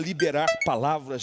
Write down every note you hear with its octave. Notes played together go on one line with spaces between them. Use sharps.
G6
E5
C#7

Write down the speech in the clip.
liberar palavras